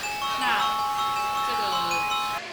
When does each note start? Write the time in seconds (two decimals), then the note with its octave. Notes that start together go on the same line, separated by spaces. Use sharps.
0.03 G#5 E7
0.22 C#6 E6
0.41 G#5 F#7
0.60 C#6 E6
0.79 G#5
0.98 C#6 E6
1.16 G#5 E7
1.35 C#6 E6
1.54 G#5
1.73 C6 E6
1.91 G#5 D#7
2.10 C6 E6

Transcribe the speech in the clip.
那这个